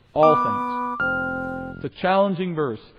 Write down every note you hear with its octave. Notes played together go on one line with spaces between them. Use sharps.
B3 D6
F1 C4 F6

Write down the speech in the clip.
All things. It's a challenging verse.